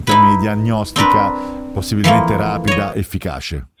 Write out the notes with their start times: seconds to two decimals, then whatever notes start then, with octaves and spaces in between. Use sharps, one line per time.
0.07 D#4 E4 B4
0.96 C4 D4 A#4 B4
2.04 E3 F3 A3 A#3
2.67 C#5 D#5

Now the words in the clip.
in termini di diagnostica possibilmente rapida, efficace?